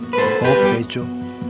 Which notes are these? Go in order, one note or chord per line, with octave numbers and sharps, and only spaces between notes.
B4
A2 A4 C5
G4 B4
G3
G4